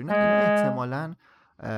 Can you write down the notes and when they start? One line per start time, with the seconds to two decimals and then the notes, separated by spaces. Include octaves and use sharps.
0.09 G#3